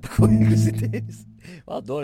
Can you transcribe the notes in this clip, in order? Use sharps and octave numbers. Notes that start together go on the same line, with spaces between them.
A2 E3 G#3